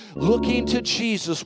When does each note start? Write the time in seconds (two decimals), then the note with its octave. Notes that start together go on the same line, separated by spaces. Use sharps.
0.16 D2 C#4 F4 A#5
0.59 F4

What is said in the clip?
looking to Jesus.